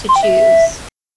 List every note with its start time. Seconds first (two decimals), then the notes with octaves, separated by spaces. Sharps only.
0.09 C6
0.16 G5
0.23 E5